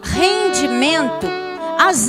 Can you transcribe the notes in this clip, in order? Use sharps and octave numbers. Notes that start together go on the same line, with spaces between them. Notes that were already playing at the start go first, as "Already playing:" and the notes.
F#4
E4
F#4
E4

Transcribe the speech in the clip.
rendimento, as